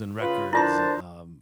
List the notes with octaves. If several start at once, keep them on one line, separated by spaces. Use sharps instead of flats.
C#3 F4 B4
D3 D4 E4 F4 A#4 C5 A5 C6